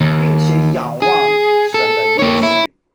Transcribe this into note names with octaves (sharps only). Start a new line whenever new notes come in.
D#2
G#4
A4
A#3 C#5
E4